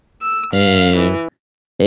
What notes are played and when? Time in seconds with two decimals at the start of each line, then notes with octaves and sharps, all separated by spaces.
0.21 E6
0.53 F5
0.96 E3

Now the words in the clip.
Eh,